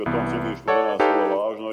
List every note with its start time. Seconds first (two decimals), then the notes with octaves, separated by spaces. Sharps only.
0.06 C2 E3 B3
0.68 A4 C#5 D5 F#5
0.99 D#4 G4 A4 B4 C#5 F5